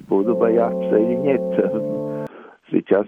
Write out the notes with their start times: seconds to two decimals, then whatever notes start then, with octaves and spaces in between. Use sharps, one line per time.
0.21 F#3 A3 C4 A4 C5
1.71 D3 A3 D4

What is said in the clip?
буду бояться или нет. Сейчас